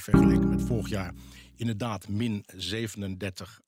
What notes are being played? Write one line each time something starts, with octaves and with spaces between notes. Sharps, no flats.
B1 E3 G3 C#4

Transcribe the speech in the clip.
vergeleken met vorig jaar, inderdaad min 37